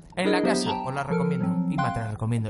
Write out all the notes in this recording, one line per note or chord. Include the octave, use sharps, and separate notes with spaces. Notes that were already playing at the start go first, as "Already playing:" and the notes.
D4 E4 G#4 A#4 D#5
F#3 B3 G4 C5 E5
G5 A5 A#5
F3 A4 A#4 F6
F3 F#3 C4
F5 G5 C6 F#6